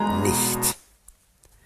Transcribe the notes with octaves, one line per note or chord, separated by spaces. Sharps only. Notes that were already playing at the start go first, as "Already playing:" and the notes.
Already playing: E2 G#3 B3 A#5
B2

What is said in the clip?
nicht.